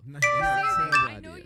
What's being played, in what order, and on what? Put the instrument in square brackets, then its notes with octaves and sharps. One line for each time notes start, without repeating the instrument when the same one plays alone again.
[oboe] D5 [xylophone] B6 D7
[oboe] G5
E6
[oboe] D6 [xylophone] G6 A6 E7